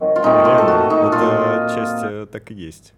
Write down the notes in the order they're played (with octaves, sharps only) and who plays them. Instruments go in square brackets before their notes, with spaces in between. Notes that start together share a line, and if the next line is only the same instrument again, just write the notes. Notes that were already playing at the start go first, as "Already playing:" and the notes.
Already playing: [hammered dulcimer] D#3 F#3 C4
F4
A#2 A3 C4 D#4
F4
A4
F#4
D#4
A#2 F#3 A#3 F4